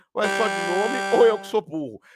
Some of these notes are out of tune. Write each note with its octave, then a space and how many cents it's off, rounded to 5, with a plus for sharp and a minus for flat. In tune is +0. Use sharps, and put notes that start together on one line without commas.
G3 -5